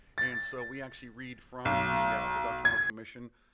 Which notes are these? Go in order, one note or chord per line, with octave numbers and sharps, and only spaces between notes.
A6
B1
G#6